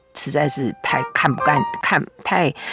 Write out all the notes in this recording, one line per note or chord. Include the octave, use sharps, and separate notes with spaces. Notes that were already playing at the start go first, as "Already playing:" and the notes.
G5
A#4 D6
D#6
C5 D6
A#5